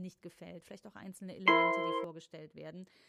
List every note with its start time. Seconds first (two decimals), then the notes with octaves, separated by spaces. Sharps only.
1.48 E4 A#4 C5 C6